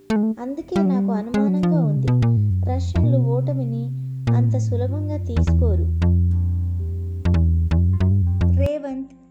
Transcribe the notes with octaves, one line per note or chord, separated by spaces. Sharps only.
A3
G#3
A3
G3
F#3
G3
G#3
F#3
F3
E3
D3
C3
B2
A#2
G#2
F#2
F2
F2
A#2
B2
C3
A#2
A2
G2
F#2
F2
E2
E2
F2
E2
F2
F2
E2
E2
F2
F#2
F#2
G2
F2
F#2
F2